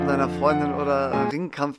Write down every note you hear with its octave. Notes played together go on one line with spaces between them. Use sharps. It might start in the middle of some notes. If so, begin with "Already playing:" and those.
Already playing: F2 D3 F3 F5
F#5
A#2 G#3 G#5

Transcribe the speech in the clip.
mit deiner Freundin oder äh, Ringkampf,